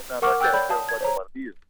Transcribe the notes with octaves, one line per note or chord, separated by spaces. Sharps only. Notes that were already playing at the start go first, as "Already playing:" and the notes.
A#4 F#5 C#6 D6 F6
G5 E6 F#6 G6 A6
C#5 D5 B5 G6
F5 A5 D#6
G#6
C5 C#5 A#5